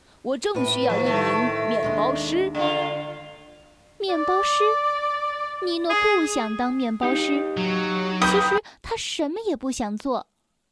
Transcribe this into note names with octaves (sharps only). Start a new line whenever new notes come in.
A2 B4
F3
D#3 A3
D#2 G#3 D4
D3 F4
D5
G#4
D#4 G4
F#3
B4 G5 B5 D#6 G6